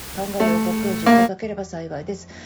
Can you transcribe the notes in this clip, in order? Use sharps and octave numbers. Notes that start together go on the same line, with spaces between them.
A3
A#3